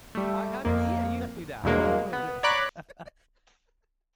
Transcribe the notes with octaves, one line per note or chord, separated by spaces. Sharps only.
G3 A3
F2 A#3
E2 G2 B2 F#3 G#3 A#3
B3
C#5 D5 A#5 B5 D6 F#6